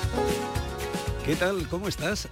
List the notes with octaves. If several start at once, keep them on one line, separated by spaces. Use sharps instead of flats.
B3 C#4 G#4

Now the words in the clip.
¿Qué tal? ¿Cómo estás?